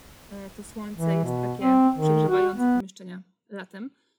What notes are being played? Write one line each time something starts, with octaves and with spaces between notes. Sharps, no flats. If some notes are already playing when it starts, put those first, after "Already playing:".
E3
B2
C4
D#3
F#4
B3